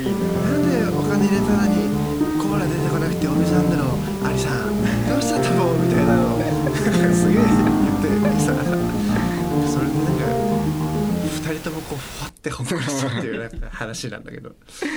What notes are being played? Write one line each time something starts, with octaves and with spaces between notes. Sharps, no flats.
G3
F2
C3
D4
F3
G2
D3
G#3
G3
A#1
G#2
D4
G#3
D2
D3
D#4
D#3
D2
C3
D2
G3
F2
D#3
F2
D3
F1
D#2
G3
G3
C2
C3
C2
G#3
A#1
A#2
D4
A#3
C3
F3
C3
F3
A#1
A#2
A#3
D#3
D2
C3
G#3
F3
A#1
G#2
A#1
D#3
G#1
G2
G3
G#3
D#2
D3
C4
F3
A#1
G#2
A#1
F3
D#2
D3
D#2
D#3
D2
C3
A#3
G#3
D#2
D#3
D#2
G#3
F2
D#3